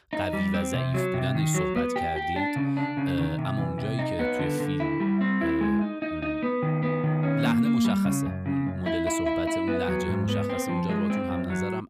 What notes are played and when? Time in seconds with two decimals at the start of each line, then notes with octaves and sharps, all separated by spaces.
0.13 D#4
0.33 G3
0.54 C4
0.74 C3
0.94 F#3
1.14 C3
1.35 D#3
1.54 F#3
1.76 B3
1.96 G4
2.16 G4
2.36 D4
2.56 C#3
2.77 D4
2.97 C#3
3.18 D#3
3.39 C3
3.58 E2
3.78 C3
3.99 D#4
4.19 B3
4.39 D3
4.60 D3
4.80 E4
5.00 G3
5.21 C4
5.41 E4
5.61 G#3
5.81 D#4
6.02 D#4
6.22 D#4
6.43 B3
6.62 D#3
6.83 B3
7.04 D#3
7.23 C#4
7.44 A#3
7.65 A#3
7.84 G3
8.05 C#3
8.26 F#2
8.46 C#3
8.66 F#2
8.86 E4
9.07 E4
9.26 E4
9.47 E4
9.68 B3
9.88 F#3
10.08 G#2
10.28 B3
10.49 C4
10.69 F3
10.89 G#3
11.10 C4
11.30 F#2
11.50 F#3